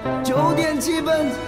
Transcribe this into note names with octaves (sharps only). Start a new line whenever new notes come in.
C3 C4
D3 D4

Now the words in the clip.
九点七分。